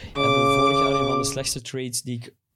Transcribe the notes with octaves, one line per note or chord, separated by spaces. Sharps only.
C#3 D6